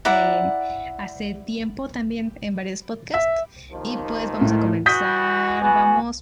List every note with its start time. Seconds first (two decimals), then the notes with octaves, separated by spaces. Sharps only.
0.05 E4 D5 F#5 A#5
3.14 E5
3.71 D#2 D#3 F3
4.41 A2
4.86 E3 F#4 D#6 G6 B6
5.61 E3 B3 F#4 G#5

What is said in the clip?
eh, hace tiempo también en varios podcasts. Y pues vamos a comenzar. Vamos